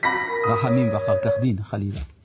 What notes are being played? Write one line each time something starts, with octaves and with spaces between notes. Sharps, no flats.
B5 A#6 B6
A#4
D#6
C#5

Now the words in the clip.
רחמים ואחר כך דין, חלילה.